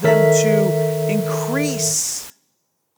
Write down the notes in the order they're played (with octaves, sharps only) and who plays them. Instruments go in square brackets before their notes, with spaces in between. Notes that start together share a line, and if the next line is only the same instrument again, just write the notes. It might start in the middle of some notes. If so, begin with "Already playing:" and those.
[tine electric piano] D#3 A4 A#4 C#5 E5 B6